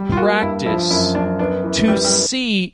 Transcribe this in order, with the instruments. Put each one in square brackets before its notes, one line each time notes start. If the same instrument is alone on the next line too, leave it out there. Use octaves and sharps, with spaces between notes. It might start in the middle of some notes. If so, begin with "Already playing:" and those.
Already playing: [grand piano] G3
[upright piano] F4
[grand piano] A#3 [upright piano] F#4
[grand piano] G2 [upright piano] E4
[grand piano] F3 [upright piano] E4
[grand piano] F#2 [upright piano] E4
[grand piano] F#2 [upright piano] D4
[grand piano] B3 [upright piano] D4
[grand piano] E3
[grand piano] E3 [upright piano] G3
[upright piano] G3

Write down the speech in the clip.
practice to see